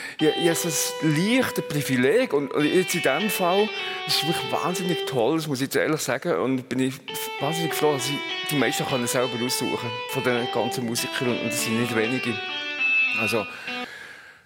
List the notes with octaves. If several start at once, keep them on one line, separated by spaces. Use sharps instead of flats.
G4
B4
G4
F#4
A4
G4
A4
G4
F#4
G4
A4
G4
A4
G4
F#4
E4
F#4
G4
B4
A4
A4
B4
A4
F#4
G4
E4
D4
A3
B3
G4
F#4
D4
C4
B3
B3